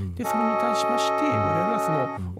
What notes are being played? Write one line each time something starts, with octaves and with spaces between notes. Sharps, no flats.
C#4 F#4 A4 D#5